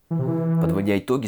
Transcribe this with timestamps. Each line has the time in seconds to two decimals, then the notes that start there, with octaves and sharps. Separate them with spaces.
0.11 E3
0.19 C3
0.27 E3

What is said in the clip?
Подводя итоги